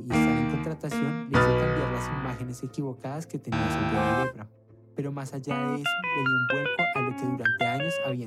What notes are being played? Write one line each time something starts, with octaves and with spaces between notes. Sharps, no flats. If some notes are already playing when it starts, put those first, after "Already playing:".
D#2 D#3 A#3
A#3
B1 B2 B4 D#6 F6 A6
D#2 E4 G5 E6
C5 F#5 G#5 D6
B3
F5
B4
F6
C5
B4
F5
G#4
C#4
G6
F5
C#5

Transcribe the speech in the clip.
y estar en contratación le hizo cambiar las imágenes equivocadas que tenía sobre la lepra. Pero más allá de eso, le dio un vuelco a lo que durante años había